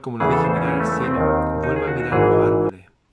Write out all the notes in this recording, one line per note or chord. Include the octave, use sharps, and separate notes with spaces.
E2 C#3 E3 G#4
A4
C5
C#4
C#4
A3
A3
C4
D#2 D#3
D#4
G#4
F#4
F#4
G#1 G#2 E3 G#4